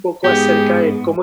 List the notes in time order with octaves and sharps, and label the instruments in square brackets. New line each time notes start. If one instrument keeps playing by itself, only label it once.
[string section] G#2 [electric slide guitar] B3 [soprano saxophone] G4 [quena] G#4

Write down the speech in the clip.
poco acerca de cómo